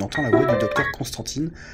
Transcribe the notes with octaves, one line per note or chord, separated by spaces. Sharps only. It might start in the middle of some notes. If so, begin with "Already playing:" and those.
A#6
E4 F#4
C5 D5
C#6 G#6 A#6 B6